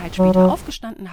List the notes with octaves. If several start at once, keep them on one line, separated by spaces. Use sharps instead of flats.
F#3
F#3